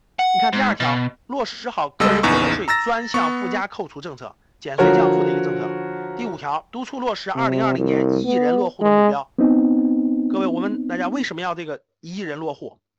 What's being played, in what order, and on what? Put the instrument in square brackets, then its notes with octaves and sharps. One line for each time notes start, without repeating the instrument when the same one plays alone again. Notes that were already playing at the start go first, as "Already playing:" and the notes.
[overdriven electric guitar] F#5
G#2
B2
[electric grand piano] C#2 G3 G#3 A4 D#5 E6
A#1 E2 C#3 D#4 B4 C#6
A#5 E6 A6 A#6
B3 C#6
[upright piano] D3 F3 F#4 A#4 C#5
[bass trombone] C3
C2
B3
G#3
[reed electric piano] B3 C4 D#4